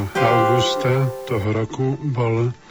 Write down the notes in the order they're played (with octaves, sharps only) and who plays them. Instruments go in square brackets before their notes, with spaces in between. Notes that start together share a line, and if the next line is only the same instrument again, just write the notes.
[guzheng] G4 B4 C5 F5